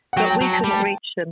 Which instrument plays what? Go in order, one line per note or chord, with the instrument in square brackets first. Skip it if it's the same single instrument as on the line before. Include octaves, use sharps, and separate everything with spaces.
[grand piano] F#5
[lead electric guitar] F#3 [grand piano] G5
[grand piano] G5
A5
[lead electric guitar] F#3
[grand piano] A5
[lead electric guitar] G3
[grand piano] A5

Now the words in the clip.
but we couldn't reach them.